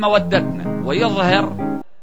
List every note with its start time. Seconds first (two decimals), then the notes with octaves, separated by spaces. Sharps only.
0.18 F2
0.33 C3 D#3 G#3 D#4
0.49 F2
0.65 C3 D#3 G#3 D#4
0.81 F2
0.96 C3 D#3 G#3 D#4
1.12 F2
1.27 C3 D#3 G#3 D#4
1.43 G2
1.59 D#3 G#3 C#4 G4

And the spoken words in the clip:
مودتنا ويظهر